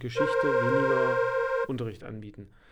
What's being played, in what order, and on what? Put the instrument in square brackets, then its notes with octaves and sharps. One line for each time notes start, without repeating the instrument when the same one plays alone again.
[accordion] A#4 C5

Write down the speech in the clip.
Geschichte weniger Unterricht anbieten.